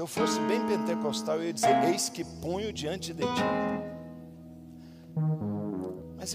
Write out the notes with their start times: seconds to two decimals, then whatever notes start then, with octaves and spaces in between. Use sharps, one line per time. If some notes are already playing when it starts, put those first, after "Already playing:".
0.17 G#3 A3 D#4
1.63 C3 G#3 A#3 E5 F5
3.22 B3 B4
3.37 D#2 G#3 C4
5.16 D#3
5.41 G#2
5.72 F#2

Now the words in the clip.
eu fosse bem pentecostal, eu ia dizer: Eis que ponho diante de ti. Mas